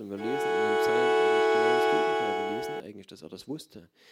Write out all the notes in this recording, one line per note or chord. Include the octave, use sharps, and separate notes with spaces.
E4 F#4 A4 F#5 G#5